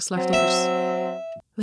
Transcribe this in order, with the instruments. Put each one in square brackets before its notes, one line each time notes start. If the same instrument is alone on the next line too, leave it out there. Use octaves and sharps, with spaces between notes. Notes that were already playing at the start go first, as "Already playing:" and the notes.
[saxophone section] F#3 C4
[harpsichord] E5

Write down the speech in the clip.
slachtoffers? We